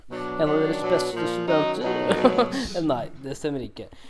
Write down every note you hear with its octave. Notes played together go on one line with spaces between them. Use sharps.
B2 F#3 D4
F#2 D#3 F#3
B2 F#3
A#2 F3
F#2 D#3 F#3 D#4
B2 F#3 D#4
B2 F#3